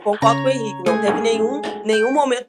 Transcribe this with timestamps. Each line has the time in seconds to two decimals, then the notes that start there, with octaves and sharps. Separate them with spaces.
0.22 C#3 C#5 A#5
0.86 G#3 A3 G#4 G#5
1.93 G5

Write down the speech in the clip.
concordo com o Henrique, não teve nenhum, nenhum momento